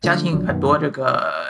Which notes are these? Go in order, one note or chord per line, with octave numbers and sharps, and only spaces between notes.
D3 F3 A3
B1 F3 F#3 D4
F#2 D#3 B3